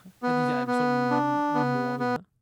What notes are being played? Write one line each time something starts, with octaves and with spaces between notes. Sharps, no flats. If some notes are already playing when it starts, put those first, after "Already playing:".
B3
B3
D4
B3
B3